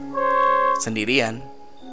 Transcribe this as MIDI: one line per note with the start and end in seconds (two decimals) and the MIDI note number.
0.14 0.75 72
0.14 0.75 73
0.14 0.75 85